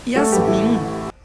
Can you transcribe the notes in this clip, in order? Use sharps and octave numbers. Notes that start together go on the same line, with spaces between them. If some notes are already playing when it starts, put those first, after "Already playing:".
A3 F#4 A4
A1 G4 B4
E4 G4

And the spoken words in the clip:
Yasmin,